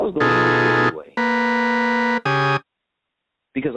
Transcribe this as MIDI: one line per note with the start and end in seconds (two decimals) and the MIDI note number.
0.20 0.89 47
0.20 0.89 63
0.20 0.89 65
0.20 0.89 68
0.20 0.89 69
1.17 2.17 58
1.17 2.17 71
2.25 2.57 49
2.25 2.57 67
2.25 2.57 80
2.25 2.57 87